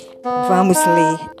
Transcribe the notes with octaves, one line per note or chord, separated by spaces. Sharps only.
B3
D#4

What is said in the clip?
Vamos ler